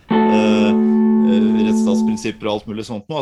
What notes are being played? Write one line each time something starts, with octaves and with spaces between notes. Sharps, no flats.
A3 F#4 A4